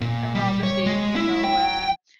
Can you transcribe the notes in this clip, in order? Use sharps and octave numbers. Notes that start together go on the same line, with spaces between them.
A#2
G3
C#5
G#3
E4
G5